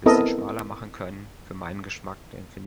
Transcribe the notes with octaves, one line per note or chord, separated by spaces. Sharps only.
B3 C4 E4 A4 A#4 D#5